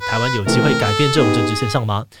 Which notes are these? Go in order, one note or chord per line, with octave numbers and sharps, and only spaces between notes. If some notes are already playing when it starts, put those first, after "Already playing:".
Already playing: B4
C3 E3 A3 C4 A#4
A4
B3 D#4 G4 G#4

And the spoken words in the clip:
台湾有机会改变这种政治现象吗？